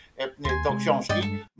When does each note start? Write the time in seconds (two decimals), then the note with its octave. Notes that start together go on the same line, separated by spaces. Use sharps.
0.45 D#2 G#5 C6
0.69 C3 G#3
1.09 G2 G#3 D5 D#5 G5
1.22 A4